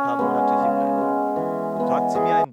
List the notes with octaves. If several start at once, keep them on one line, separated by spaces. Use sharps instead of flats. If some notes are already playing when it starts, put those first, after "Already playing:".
Already playing: C#4
G#3 B3
C#3
G#3 B3
E3
G#3 B3
E3 G#4